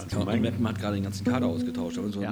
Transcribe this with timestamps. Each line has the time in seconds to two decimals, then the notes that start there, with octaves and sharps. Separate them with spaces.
0.12 G2 B2 F#3
1.27 B3